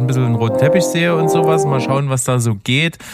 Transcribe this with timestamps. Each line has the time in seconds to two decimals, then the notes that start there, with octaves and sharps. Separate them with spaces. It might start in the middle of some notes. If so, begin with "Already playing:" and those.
Already playing: A#2 D#4
0.19 A#3 A#4
0.48 C3 F3 C4 D#4 C5
1.07 C3 F3 G3 A#3 D#4 G4
1.65 G2 G3 A#3 C4 D#4 A#4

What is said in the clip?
ein bisschen einen roten Teppich sehe und sowas. Mal schauen, was da so geht.